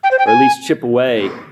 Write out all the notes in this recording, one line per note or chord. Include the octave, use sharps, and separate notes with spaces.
G5
C5
G5
G#5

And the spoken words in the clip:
or at least chip away